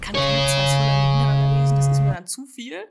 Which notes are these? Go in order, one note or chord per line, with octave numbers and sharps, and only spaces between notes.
C#3 C#5